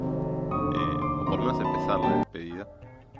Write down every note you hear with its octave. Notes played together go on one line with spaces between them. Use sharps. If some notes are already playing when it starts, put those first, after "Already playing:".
Already playing: F1 F2 C3 D#3 F#3
F1 D#2 D3 C#6 D#6
C6 D6
C6 D6
F#2 D#3 F#3 B3 A#5 C6
A5 B5
B2 G3 A#3 D4 G5 A5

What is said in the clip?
eh, o por lo menos empezar la despedida.